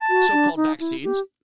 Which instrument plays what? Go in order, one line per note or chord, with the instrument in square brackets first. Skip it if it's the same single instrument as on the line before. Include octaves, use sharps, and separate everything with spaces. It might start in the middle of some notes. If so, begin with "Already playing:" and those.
Already playing: [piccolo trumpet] A5
[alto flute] F#4
D4
D#4
E4
G4